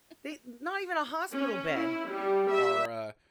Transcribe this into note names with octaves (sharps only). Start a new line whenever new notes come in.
C#4
E4
G3
E5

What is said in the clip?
They not even a hospital bed. our uh,